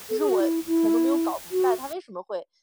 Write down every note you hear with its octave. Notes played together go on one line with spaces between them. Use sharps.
A4
G#4
F#4
E4
E4
F#4